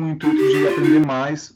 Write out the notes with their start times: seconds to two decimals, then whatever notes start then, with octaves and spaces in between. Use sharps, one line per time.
0.23 D#4
0.38 G4
0.53 G4
0.68 F4
0.83 D#4